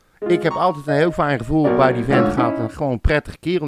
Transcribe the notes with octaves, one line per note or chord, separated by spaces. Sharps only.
G#3 F4
A#5 C#6
D#5
B1 B2 A#4 D5
A1 G#2 D3 F4 C#5 E6
C#4 D#4 E4